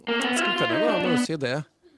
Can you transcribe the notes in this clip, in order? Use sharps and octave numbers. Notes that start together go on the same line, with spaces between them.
A#3
C4
B3
E4
F4
F4
E4
D#4
D4
B3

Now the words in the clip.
skuffende, da, jeg må jo si det.